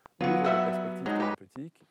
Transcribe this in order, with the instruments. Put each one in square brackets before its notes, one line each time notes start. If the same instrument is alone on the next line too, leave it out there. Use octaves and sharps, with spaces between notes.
[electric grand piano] F#3 B3 [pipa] F4 F#4
[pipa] G3 E5 F#5
[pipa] F#3 [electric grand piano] G#3 D#4
[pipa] G4 B4